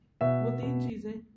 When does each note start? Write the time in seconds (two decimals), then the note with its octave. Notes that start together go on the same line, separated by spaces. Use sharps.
0.21 B2 E5
0.63 B2